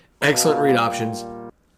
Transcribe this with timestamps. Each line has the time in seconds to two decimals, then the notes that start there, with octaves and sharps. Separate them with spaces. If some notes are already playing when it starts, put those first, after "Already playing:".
0.21 A#3
0.33 B2
0.45 A#2
0.57 A#2
0.68 G3